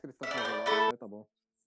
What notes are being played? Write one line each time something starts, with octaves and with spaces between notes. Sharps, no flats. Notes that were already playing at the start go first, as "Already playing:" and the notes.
E5
D5
C5
D5
A3 E4 A4